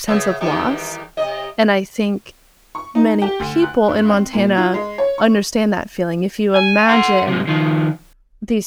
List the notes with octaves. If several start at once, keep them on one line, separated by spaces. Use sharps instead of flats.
C#3 B3 E5
E2 D#3 G3
C3 D#5
C#6
D#4
G4
D2
F#6
G2
C4
A#2
F4
G#3
C#5
C#6
G#5
F#5 C6
G#2 C3
D#3 F3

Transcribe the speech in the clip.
sense of loss. And I think many people in Montana understand that feeling. If you imagine these